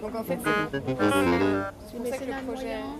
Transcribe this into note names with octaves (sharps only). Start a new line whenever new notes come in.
F3
D#3 G#3
D#3
C#3
C3
G#2 G3
G2 C#4
F2 C4
A#3
G2 G#3
G3